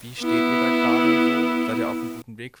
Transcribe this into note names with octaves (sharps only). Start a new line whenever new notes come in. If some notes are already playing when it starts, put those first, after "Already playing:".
B3 E4